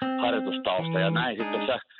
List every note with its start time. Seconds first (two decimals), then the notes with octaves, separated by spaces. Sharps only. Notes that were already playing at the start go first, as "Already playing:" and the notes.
0.02 C4
0.78 E3
1.39 G#3 D4 D#4 G#4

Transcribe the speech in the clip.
harjoitustausta. Ja näin sitten sä